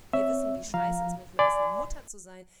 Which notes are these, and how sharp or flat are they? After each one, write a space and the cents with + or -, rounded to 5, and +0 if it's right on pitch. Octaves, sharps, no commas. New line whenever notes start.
C4 +0 C#5 +15 E5 +0
F3 +0 F5 +0 A#5 +0
D5 +0 G#5 +0 C6 -45